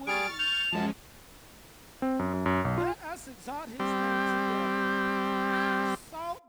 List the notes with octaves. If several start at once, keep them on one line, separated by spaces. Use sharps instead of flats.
G3 G#4 C#6 F6 A6 D7
G6 F7
F#2 F3 G#3 C#4 A5
C4
F#2
F#2
F#2
B1
F4
G3 C4